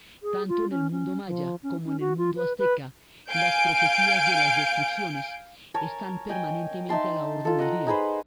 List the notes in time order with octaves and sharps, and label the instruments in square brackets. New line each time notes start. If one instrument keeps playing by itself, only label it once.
[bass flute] G#4
F4
C#4
C#4
F3
C#4
C#4
F#4
F4
B4
B4
[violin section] F5 G#5 G6 D7
[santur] A#4 C#5 G#5 A5
D#5 G5 G#5
D#4 E5 A5 C6
F4 A4
D#5 F#5 A#5
D#4 G#4 B4 C5